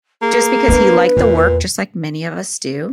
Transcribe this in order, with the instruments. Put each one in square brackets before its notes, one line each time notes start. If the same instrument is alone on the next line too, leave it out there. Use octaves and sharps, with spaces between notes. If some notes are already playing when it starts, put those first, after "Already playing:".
[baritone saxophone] A#3 [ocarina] G#4
[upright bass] B3 D4 [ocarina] B4
[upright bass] E2 [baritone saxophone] A#2